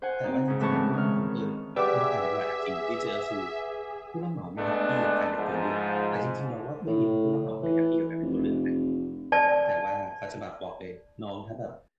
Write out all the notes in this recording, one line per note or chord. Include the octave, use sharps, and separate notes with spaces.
C5 F#5 G#5
C4 D#4
G#2 C#3
A2 E3 G#3 C#5 A5 C#6
G#3
D#3 F6
G4 G#4 B4 D5 E5 F#5 D6
G#3 A3 B3 D4
G#2 F3
A2
E3
F1
D5 A5